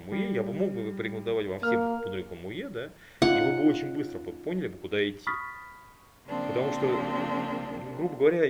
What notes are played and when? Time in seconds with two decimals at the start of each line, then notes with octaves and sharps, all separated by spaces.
0.12 G3
1.63 A#3 F6
3.22 C#4 D#4 F4 F#5
5.27 B5 C#6 D#6 F6 A6 B6
6.27 C#3 F3 A#3 C4 D4